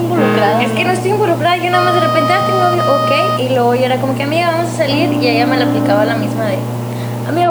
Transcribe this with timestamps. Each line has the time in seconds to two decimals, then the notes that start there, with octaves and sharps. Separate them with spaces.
0.16 D#3 G#3
0.52 A3
1.73 D#5
2.78 D#5
4.89 C4 D4